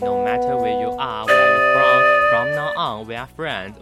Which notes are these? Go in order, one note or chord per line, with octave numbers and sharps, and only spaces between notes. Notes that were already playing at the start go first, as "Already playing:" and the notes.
B3
C3 D5 D#6